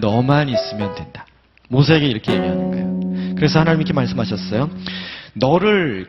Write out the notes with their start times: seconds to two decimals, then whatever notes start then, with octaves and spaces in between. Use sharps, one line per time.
0.10 C#5 F#5
0.53 G4 C#5 E5 F#5
0.79 G#4 B4 G#5
2.28 F#2 F#3 C4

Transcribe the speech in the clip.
너만 있으면 된다. 모세에게 이렇게 얘기하는 거예요. 그래서 하나님 이렇게 말씀하셨어요. 너를